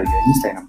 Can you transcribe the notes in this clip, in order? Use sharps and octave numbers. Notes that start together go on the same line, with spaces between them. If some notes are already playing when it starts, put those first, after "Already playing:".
A5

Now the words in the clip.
video en Instagram.